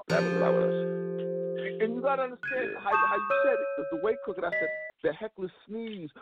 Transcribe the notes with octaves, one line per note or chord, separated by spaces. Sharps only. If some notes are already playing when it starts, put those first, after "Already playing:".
F3 G4 A4 C5
F#6 G#6 D#7
A5 C#6 D#6 G6 E7
C#5 E6 G6 D#7
D#5 B6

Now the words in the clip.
That happens a lot with us. And you gotta understand Yeah. how how you said it. the way Crooked I said the heckless sneeze.